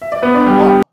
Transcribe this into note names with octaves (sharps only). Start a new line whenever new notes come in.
E5
D5
B3 B4
D4 D5
G3 G4
G3 G4